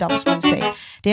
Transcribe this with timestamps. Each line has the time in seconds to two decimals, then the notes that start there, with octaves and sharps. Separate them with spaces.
0.09 A3 C#4
0.26 C#4 E4
0.43 D4 F#4
0.61 G#3 B3